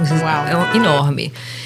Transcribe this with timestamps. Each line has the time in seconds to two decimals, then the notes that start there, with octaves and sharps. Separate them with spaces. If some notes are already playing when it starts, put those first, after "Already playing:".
Already playing: A2 E3 G#3 F#4
0.10 E4
0.36 F#4
0.61 B4
0.71 A4
0.79 B4